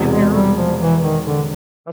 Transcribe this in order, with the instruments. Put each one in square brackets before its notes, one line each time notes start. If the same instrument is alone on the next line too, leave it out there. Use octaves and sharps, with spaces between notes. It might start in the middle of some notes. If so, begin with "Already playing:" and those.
Already playing: [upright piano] E1 E2 C3
[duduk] G#3
G3
F3
E3
D#3
D3